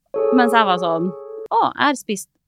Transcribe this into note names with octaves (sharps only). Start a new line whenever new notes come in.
G#4 A4 C#5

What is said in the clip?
Mens jeg var sånn Å, jeg har spist